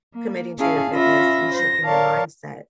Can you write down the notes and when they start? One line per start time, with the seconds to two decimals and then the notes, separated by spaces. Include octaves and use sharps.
0.14 A#3
0.59 C#4 E4 G#4 C#5 F5 A5
0.91 C#4 F4 E5 B5 A#6
1.53 C5 A#6
1.84 A#4 C#5 D5 F5 A5